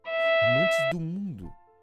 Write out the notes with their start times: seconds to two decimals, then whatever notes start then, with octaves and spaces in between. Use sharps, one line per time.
0.10 E5